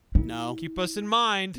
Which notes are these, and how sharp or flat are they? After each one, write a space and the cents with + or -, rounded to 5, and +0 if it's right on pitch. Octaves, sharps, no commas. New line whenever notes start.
E4 -30